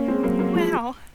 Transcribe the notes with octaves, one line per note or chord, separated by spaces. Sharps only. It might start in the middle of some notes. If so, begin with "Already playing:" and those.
Already playing: A#3 C#4
G#3 C4
F#3 A#3
F#3 A#3
F3 G#3